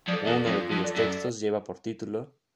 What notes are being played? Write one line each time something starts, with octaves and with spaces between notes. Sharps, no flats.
F2 A4 D5
E2
F2 F4
F2
A4 D5
F#2